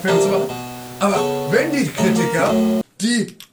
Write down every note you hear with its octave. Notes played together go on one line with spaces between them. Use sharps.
C3 E3 A#3 D4 G4
B2
C#3 B3 A4 A5 C#6
B1 A2 E5 A#5 D#6
A#3 A#4
F#2 A2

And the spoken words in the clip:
Filme zu machen. Aber wenn die Kritiker, die